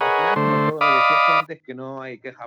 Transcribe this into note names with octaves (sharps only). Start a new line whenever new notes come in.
G#4 A#4 B4 C#5 D#5 F#5
D3 A3 C5
D5 D#5 F5 B5 D6 D#6